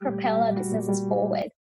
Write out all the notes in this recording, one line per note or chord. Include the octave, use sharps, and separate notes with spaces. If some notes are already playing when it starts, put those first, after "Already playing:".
Already playing: G3 A3 G4
A#2
G3 G4
A#2
G3 F#4
A#2
G3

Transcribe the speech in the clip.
propel our businesses forward.